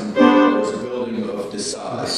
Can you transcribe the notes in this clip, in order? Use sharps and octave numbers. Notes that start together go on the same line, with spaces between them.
B3 D4 G4 C5